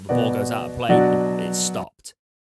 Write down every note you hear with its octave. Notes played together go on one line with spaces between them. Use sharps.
B2 B3 F#4 D5
B2 F#3 D4 F#4 D5